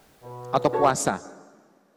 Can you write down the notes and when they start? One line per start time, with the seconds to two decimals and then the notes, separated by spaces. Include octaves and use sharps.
0.22 B2
0.73 F#4 A4 C#5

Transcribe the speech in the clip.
atau puasa.